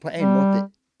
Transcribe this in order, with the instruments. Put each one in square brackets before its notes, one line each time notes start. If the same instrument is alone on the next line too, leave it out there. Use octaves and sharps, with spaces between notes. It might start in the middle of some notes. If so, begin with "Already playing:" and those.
[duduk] G3